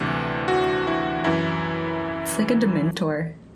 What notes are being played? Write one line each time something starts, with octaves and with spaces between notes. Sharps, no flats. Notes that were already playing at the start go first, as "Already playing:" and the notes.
Already playing: D2 C3 E3 D4
F#4
E4
F#2 E3 E4